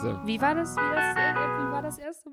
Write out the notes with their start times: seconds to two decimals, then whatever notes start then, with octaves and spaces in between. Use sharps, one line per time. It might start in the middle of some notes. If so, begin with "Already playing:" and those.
Already playing: F#2 E3 C#4
0.38 E2 B2 F#3
0.77 G#4 B4
0.96 F#4 A4
1.16 B1 B2 F#3 F#4 A4
1.36 G#4 B4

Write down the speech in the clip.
du? wie war das, wie das, äh, wie war das erste